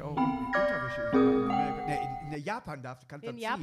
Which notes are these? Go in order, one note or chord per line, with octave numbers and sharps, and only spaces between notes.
B3 C4 G5 B5
D5 D6 F6 G#6 A#6
G#3 C4 G#4 A#4 D#6
F#5 G5